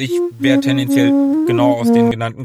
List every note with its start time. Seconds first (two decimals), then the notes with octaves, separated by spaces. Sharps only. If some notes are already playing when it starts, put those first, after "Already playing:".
0.09 F4
0.40 C#4
0.63 C#4
0.87 C#4
1.34 D#4
1.46 F4
1.58 C#4
1.81 A#3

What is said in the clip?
ich wäre tendenziell genau aus den genannten